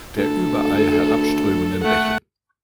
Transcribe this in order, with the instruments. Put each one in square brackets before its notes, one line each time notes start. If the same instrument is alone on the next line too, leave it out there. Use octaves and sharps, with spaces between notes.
[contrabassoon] D2 [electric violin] A4
[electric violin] A3 F#5